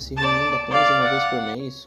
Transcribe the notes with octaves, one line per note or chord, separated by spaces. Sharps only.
D5 A5
D5 F5
F#5